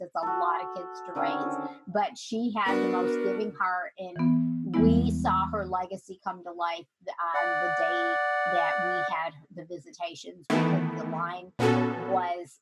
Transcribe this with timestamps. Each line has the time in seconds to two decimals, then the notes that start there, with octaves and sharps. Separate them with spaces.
0.23 F#4 A4
1.15 D3 D#3 C4 C#4
2.66 B3 D4 F#4 A#4
4.16 E3 B3
4.74 E2 E3 G3 G#3 B3 E4
7.34 D5 F#5
10.50 D#3 E3 A3 B3 E4
11.59 A#2 B3 C#4 F#4 A4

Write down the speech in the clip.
It's a lot of kids to raise. But she had the most giving heart and we saw her legacy come to life on the day that we had the visitations because the line was